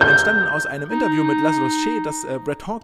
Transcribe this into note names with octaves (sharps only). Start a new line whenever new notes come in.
G6
D#4